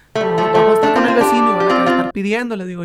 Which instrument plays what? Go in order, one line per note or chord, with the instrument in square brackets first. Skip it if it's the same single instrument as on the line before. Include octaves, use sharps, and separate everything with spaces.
[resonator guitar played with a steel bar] A3
[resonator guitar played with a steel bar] G3 [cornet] A4
[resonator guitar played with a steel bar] F3 A3
F3 A3
A3 D4
C4 F4
C4 F4
[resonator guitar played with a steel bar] D4 G4 [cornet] D5
[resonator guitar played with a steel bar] G4
C4 F4
C4 F4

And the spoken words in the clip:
no, vamos a estar con el vecino y van a querer estar pidiendo, le digo